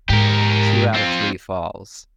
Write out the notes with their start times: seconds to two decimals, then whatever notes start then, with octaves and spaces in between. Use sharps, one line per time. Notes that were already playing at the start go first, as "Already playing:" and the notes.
0.09 G#2 G4 A#4
0.95 C4 F4